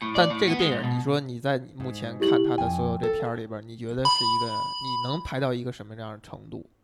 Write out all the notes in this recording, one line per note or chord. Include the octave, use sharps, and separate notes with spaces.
A2
D5
A2
B3
G#3
G#2
B2
G#2
E4 G4 F#7
F2 G5 G#5
A4
B5